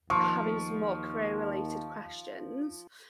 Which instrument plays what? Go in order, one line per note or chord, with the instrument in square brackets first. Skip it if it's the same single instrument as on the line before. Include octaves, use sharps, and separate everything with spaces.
[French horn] D#2 [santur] F3 [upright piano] C#6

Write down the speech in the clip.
having some more career related questions